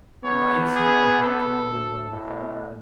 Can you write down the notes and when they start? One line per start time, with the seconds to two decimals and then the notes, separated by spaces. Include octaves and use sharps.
0.24 B3 C#5
0.76 G#4
1.23 A4
1.71 D2
2.10 A2